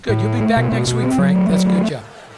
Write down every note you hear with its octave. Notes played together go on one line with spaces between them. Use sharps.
A2
A3
A3
B2
B2
B2
C4
F#3
A3
F#3
A3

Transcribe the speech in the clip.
good. You'll be back next week, Frank. That's good job.